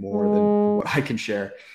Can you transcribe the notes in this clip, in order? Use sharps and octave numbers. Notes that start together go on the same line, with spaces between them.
G#3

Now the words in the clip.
more than what I can share.